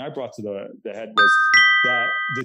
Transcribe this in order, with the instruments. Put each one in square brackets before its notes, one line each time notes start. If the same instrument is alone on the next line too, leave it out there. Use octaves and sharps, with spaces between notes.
[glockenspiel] D#6 G6
B6 G7